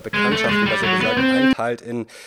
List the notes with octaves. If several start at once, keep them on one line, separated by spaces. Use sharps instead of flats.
G#3
A3
G#3
G3
F#3
B3
C4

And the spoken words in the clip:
Bekanntschaften besser gesagt einteilt in